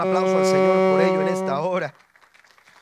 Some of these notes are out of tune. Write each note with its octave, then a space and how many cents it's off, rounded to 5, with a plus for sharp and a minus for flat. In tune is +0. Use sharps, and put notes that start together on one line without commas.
F#3 +30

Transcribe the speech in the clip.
aplauso al Señor por ello en esta hora.